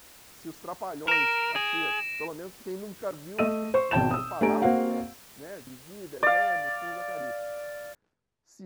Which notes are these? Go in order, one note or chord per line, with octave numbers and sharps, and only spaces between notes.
A#4 A#6 D7 E7
G#4
A3 D#5 E6 D#7
C5 C#6
G#1 B2 G5 A5 G6 E7
D#6 E6
A3 D4 G4 G#5 A#5 D7
A#3 C4 F#4 F5 F#5
D5 F5